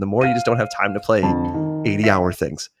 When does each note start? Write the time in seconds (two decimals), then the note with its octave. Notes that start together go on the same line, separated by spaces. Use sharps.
0.21 F5 D#7
1.23 F2 D3 A5
1.54 D#3
2.03 E5 B6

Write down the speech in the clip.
the more you just don't have time to play 80 hour things.